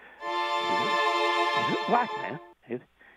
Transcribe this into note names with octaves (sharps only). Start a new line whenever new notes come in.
F4 A4 D5 A5 C6 A6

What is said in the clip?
he was he was a black man, He-